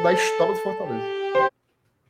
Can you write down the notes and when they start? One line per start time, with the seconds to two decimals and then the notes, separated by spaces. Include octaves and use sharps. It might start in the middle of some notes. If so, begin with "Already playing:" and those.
Already playing: A4
0.85 G4
1.35 C5